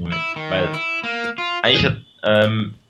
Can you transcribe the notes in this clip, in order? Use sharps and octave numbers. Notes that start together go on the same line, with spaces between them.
E4
D#3
E4
A#3
F4
G#4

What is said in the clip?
Moment, weil eigentlich hat ähm,